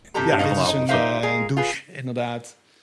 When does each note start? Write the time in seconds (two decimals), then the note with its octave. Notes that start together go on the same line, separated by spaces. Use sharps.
0.14 C3 F3 G3 G4 A4 A#5
0.39 A2 C#4 D#4 F5
0.65 D#4
0.89 D#4 G4 A#4 C5 E5 F5
1.23 G#3 F4 G#4 A#4
1.57 F4 G#4 B4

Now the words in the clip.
In ja, dit is een uh, douche inderdaad.